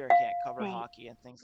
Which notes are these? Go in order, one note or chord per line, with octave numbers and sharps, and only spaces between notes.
F5